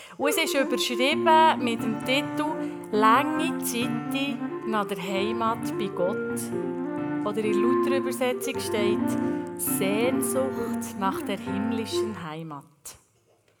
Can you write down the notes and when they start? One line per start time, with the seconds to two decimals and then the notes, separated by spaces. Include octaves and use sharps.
0.22 A#4
0.33 G4
0.44 F4
0.56 D4
0.67 F4
0.89 F4
1.11 A#2 F4
1.56 A#2 D4
1.68 A#3
1.79 D3 C4
1.90 D4
2.02 D3 D4
2.25 D3
2.47 F3
2.91 C3 C4
3.15 C3
3.37 F3
3.81 D3 A#3
4.04 C4
4.26 A#3
4.38 C4
4.50 F4
4.61 F4
4.72 G4
4.83 G4
4.94 G4
5.06 F4
5.16 G2
5.32 A#2
5.47 D3
5.62 D3 D4
5.73 F4
5.84 G4
5.95 A#4
6.07 A#2
6.30 A#2
6.52 F3 G4
6.63 C4
6.74 C4
6.85 D4
6.97 D3
7.42 C3 F4
7.64 A#2
7.87 A#2
8.31 G4
8.43 A#4
8.54 G2 G4
8.66 F4
8.77 A#2 F4
8.88 C3
8.99 A#2 D4
9.11 C3
9.22 F3
9.67 D3 C4
9.79 C4
9.89 C3 D4
10.00 G2 F4
10.11 A#2 G4
10.34 G2
10.56 G2 A#4
10.67 A#3
10.91 A#3
11.02 C4
11.12 F4
11.20 D4
11.24 C4
11.36 A#3
11.47 G2 C4
11.92 F4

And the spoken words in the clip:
und es ist überschrieben mit dem Titel «Lange Zeit nach der Heimat bei Gott». Oder in lauter Übersetzung steht «Sehnsucht nach der himmlischen Heimat».